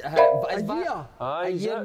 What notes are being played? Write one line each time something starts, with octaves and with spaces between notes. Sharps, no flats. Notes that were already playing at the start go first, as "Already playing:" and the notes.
A#4 C5 D5 E5 F5 B5